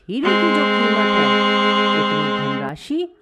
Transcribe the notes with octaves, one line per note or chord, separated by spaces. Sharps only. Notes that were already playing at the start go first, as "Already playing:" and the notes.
G#3 C4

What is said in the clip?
हीरे की जो कीमत है, उतनी धनराशि